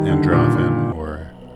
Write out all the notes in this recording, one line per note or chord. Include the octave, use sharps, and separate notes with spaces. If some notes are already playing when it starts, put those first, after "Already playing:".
Already playing: D#3 G3
D3
A#2
A#2